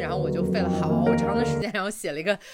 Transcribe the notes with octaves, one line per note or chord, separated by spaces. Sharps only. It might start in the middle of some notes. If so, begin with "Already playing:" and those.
Already playing: D#2 A#3 B4
D3
F#3
F2 A#4
F2
D#3
A#3
D#2 A#4
A#3
D3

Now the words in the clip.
然后我就费了好长的时间，然后写了一个